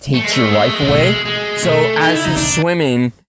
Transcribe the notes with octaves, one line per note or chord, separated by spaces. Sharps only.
A3
G#3
A3
G#3
A3
G#3
C3
B2 A3
G#3
G#3
B2 A3
D#4
E4
C#3 D#4
C3 D4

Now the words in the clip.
takes your life away. So as he's hmm. swimming